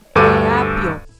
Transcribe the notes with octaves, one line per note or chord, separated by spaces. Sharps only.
D2 G2 A4 D6 D#7